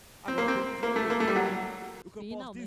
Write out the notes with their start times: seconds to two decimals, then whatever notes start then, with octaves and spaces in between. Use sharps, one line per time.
0.28 C4
0.38 A#3
0.48 C4
0.83 A#3
0.96 A3
1.10 A#3
1.20 A3
1.28 G3
1.36 F#3